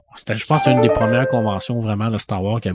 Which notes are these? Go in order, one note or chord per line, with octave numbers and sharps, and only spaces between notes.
G5
D4
A4
D#5
C5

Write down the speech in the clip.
c'était- Je pense que c'était une des premières conventions vraiment de Star Wars qu'il y